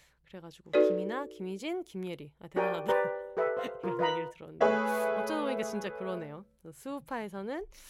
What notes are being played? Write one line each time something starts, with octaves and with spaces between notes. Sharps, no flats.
D#4 F#4 A4 B4 D5
F#4 G4 A#4 D5 G5 G#5
G4 B4 C5 D5 A#5
G4 A4 B4 E5
C5 F5
F4 A#4
B4 D#5 F5 A#5 B5
A3 G#4 B4 C#5 E5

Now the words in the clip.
그래가지고 김이나 김희진, 김예리 아 대단하다. 이런 얘기를 들었는데요. 어쩌다 보니까 진짜 그러네요. 수우파에서는